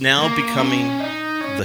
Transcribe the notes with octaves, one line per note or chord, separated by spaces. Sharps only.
A#3
C#4
D#4
C#4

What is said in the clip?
now becoming the